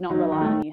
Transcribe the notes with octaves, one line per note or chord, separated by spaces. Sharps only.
F#3 D#4
D#3
A3
A2